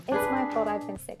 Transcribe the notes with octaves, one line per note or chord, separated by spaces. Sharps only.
D4 G#4 B4